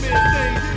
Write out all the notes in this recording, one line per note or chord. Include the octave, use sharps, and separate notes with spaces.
A5 G6 G#6